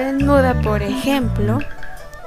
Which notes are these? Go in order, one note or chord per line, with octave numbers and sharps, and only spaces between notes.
C2
F2
D2
C#2
C4
A#3
A#1
A2